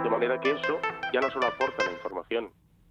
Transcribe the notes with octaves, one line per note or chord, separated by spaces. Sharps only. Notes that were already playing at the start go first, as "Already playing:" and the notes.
Already playing: E3 C4 E4
D5
C5
A4
G5
E5
D5
C5
C5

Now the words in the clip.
De manera que eso ya no solo aporta la información